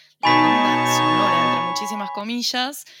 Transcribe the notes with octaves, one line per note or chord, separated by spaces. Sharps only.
B2 D#4 C#5 G#5 A5 B5 C#6 B6